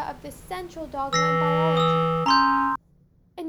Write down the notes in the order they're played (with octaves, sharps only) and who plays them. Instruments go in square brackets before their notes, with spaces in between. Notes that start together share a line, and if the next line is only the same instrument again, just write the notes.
[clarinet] E3 [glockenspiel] E6 A#6 C7
[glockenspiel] D#6 E6
[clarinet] C#4 [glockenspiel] A#5 C6 G6